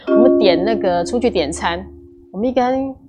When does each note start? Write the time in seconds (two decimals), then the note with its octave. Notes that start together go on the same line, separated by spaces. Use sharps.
0.07 C#4 F4 G4 D#5